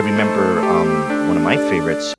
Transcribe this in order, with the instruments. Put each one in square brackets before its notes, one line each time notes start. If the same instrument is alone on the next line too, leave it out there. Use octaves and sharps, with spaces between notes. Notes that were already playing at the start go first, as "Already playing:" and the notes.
Already playing: [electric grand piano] D#4 C5 [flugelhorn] A4
[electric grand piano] A3
G4
[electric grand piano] D4 [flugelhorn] A4
[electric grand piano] D5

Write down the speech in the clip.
remember um, one of my favorites.